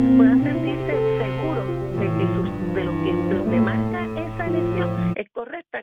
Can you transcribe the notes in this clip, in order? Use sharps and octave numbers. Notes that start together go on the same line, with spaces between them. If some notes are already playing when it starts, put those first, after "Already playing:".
Already playing: A#2 C4
C4
C3 D4
E4
G4
G4
A4
A4
G4
G4
F4
G3
A2 F3
E3
F3
F3
G2 G3
F3
E3
E3
F3
F3
G3
A2 A3
A#3
A3
A2
F3
F3
F3